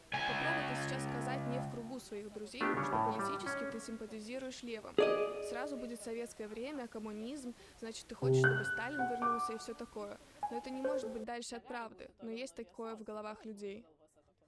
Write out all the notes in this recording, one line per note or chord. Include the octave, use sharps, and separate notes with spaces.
C#2 G#5
A3 B3 D4 F4 G4
C#3 G3 C#5
A2
G3
C#4
G#4 D5 D#5
C3
F#6
F#5
D6
G#5
C5
A4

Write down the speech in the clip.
Попробуй ты сейчас сказать не в кругу своих друзей, что политически ты симпатизируешь левым. Сразу будет советское время, коммунизм, значит, ты хочешь, чтобы Сталин вернулся и все такое. Но это не может быть дальше от правды, но есть такое в головах людей.